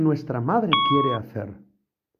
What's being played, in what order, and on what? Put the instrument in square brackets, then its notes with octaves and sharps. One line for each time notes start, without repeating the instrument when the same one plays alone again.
[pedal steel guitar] C#6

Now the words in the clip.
nuestra madre quiere hacer.